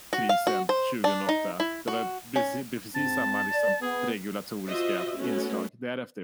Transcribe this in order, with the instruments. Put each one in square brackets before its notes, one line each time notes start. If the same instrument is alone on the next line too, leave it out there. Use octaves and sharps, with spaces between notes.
[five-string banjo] F#4
F5
F#4
C5
D4
D#4
E4
F#4
C#4
[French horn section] G#2 C4 [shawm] A5
[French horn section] D5
[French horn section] B3 [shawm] G#4
[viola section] F4 F#4 C5 D#5 E5
A3 B3 C#4 F#4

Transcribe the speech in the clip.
krisen 2008. Det var precis, precis samma liksom, regulatoriska inslag därefter.